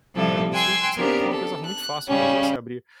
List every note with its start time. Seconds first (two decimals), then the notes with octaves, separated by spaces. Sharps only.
0.15 C3 F3 G3 C4 E4 A4
0.52 G5 G#5 C6 E6 F#6 G#6
0.97 C#3 B3 C4 D4 G4 A#4
1.31 A4
1.65 F#6
2.08 C#3 G3 C#4